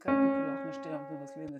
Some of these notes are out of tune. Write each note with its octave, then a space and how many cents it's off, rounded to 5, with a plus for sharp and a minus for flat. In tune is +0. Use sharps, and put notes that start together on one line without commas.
C#4 -15